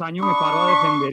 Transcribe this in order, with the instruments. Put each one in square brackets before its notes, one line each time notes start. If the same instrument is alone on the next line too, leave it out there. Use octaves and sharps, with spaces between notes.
[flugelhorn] D4 [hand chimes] B5 D#6 [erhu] C#6
[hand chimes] B6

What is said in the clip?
año me paro a defender